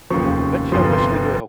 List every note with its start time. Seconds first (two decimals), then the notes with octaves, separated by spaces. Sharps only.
0.10 F1 D#2 C#3 F3 C#6
0.72 G1 F2 C3 F3 C6
0.92 C6